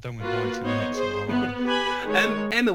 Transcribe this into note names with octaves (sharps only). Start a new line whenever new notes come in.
A#3 F4 F#4 B4
B3 D#4 C5 C#5 D#5
G#4 C5
B3
G4 B4 G#5 B5
D#3 G#3 C#5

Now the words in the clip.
done with 90 minutes of my life? Um, Emma,